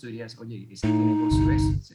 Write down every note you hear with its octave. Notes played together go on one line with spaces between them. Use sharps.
A2 D#4
G1 C2